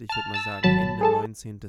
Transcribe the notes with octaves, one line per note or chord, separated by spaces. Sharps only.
A5 F6
A5 E6
G#1 F#3 A5 B5
G#4 A4 A5